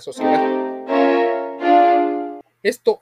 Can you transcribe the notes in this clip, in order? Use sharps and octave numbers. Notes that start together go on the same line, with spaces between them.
A3 C4 D#4 G4
C#4 F4 A#4 C#5 E5
D4 F4 G#4